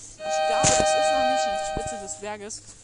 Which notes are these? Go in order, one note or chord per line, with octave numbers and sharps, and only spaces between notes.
D#5 G5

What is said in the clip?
Ich glaube, das ist noch nicht die Spitze des Berges,